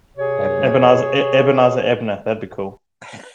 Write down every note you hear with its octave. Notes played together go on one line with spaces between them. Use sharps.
C3 G#4 C#5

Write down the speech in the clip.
Yeah. Ebenezer, Ebenezer Ebner. That'd be cool.